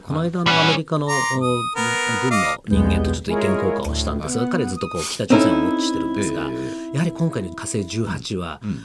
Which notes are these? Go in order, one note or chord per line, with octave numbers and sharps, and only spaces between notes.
G3 C#4 F#5 B5
A#5 C6 D6
D#6
B3 A#4
D#5 F5 D6
B1 E2 G3 G#3 B3 G6
G#3 E4 F4 G#4 A#4 C#5
D2 A2
B3 F#5
D#6
C4 C#4 D#4 E4 A4